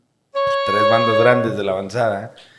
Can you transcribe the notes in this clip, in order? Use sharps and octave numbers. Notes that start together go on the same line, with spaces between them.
C#5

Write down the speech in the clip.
pues, tres bandas grandes de la avanzada,